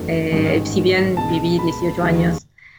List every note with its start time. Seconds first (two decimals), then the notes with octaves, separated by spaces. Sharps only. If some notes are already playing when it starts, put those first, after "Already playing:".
Already playing: F#1 E2 D#3 F#3 A3
0.32 A1 G#2 D#3
1.17 C#2 B2 G#3 A5
1.59 B5
2.01 D#2 D#3 G#3